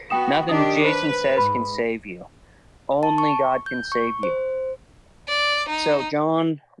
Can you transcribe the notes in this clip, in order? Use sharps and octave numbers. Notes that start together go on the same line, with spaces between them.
B3 F#4 G5 D#6 E7
D#3 D4 G4 D#5 D#6
B4 C5
G#2 B4 B5
A5
C#6
G6
C#6
C5
D5
D#4